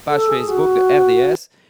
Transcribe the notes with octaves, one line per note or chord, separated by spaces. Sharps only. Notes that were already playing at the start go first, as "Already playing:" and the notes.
A4
G#4
F#4